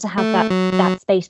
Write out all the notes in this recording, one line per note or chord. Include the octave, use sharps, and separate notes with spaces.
A3
F#3
F#3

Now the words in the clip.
to have that that space